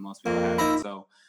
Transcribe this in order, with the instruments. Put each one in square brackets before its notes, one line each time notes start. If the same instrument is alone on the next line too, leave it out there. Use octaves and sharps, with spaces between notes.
[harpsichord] F2 [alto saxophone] A#3
[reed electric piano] D#4 B5 [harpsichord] C5 E5 A#5